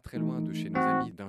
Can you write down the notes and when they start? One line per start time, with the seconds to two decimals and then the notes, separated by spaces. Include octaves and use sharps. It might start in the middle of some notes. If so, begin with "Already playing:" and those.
0.15 E3 A3 D#4
0.75 C4 F#4